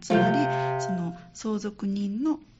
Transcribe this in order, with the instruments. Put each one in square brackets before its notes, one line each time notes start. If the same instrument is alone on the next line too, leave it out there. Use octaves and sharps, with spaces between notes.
[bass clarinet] C3 [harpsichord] F3 A3 F4 [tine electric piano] F5 G6